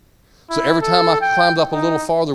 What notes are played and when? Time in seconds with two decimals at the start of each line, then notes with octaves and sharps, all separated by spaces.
0.50 E4
0.81 A4
1.21 G5
1.73 D#4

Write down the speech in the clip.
So every time I climbed up a little farther